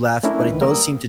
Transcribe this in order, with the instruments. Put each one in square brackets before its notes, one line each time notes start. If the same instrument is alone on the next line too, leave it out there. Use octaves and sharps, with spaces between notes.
[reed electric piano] A3 C#4 D4 E4 A#4
C#2 D#3 B4
G3 A#3 A#4 D#6 E6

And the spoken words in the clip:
left, but it does seem to